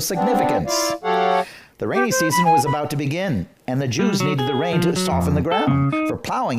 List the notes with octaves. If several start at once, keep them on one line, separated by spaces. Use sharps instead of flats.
B3 C4 D4
E4 F4 D5 F5
F#3 G4 A4 C#5 F5 F#5
G4
C5
B5
G#5
B5
G3
F#3
G#4
F3
F#3
F2
A4
C#3
D#4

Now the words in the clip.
significance. The rainy season was about to begin, and the Jews needed the rain to soften the ground. For plowing,